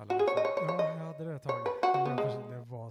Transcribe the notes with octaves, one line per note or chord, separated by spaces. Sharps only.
F#4
G#4
C#5
D#5
C#5
C#5
C#5
D#5
C#5
B4
F#4
F#4
B3
G#3